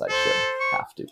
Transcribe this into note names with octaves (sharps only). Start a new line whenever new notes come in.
A4 C5
C#6